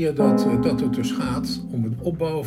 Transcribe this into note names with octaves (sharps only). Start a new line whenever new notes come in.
G#3 B3 C4